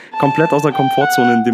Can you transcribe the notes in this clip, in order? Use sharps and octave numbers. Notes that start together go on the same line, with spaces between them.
A5
G5
F#5